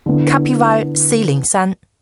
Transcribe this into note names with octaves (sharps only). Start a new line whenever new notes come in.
D3 B3 E4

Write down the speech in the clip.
Capivar C 零三。